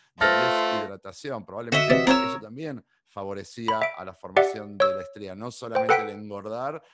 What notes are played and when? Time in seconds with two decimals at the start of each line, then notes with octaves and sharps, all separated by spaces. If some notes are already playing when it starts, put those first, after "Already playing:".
0.21 A3 F4 B4 C5 A5 F6 A6 A#6
1.72 D3 F#4 D#5 E5
1.90 C3 E3 D5
2.07 C4 F4 G#4 A#4 C#5 E6
3.68 B5
3.82 E5 D7
4.37 G4 D5 E5 F#5
4.80 C#5 E6
5.75 C5 G5
5.89 A4 B4 F#5 G5 B6 D7